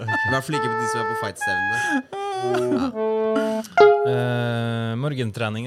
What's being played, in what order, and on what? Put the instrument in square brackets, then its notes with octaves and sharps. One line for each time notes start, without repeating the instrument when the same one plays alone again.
[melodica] A5
A4
G#5
[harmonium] B2
A3
[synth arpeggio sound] G#4 F5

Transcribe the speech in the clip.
I hvert fall ikke på de som er på fightstevnene. Eh, morgentrening